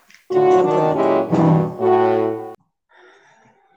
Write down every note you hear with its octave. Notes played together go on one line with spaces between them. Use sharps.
A2 D3 F4 F#4
D#3 D4
A#2 F#3 G#3 C#4 E4 G4
G2 B2
A2 F#4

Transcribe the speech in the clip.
Tem tempo ainda.